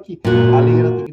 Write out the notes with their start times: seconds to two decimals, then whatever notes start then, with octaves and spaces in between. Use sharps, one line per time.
0.25 A#2 F#4